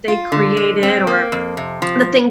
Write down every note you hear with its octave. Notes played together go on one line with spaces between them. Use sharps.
F4
D3
G#3
C4
A#3
F2
C3
F3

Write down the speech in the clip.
they created or the thing